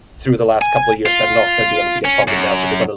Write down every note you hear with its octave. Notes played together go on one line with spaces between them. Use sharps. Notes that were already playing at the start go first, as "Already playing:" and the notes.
G#5
F4
C#4
F#2